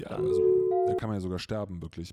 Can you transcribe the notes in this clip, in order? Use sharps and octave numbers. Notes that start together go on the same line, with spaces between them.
F#4
A4
F#4
F#4
F5